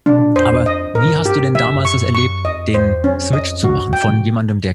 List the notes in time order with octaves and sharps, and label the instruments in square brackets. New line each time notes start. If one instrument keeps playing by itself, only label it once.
[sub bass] B2 [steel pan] D4
[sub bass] A#2
[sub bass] F2 [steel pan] C5
[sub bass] E2
[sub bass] F2 [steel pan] D#5
[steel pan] A#4
[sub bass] G2
[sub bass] G#2 [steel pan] G4
[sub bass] G2
[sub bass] G2 [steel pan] E5
[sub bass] F#2
[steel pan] C#6
C#6
[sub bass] F2 [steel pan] D#5
[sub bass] E2 [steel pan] C5
[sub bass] F2 [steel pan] C#4
[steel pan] D#5
[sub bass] G2 [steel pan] F#4
[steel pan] G5
[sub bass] A2